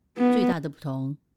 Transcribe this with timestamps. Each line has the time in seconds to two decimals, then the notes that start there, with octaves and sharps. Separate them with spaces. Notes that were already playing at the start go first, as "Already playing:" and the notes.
0.18 B3